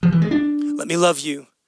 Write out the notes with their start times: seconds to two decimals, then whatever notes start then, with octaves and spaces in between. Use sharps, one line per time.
0.03 F3
0.12 E3
0.22 G#3
0.31 D4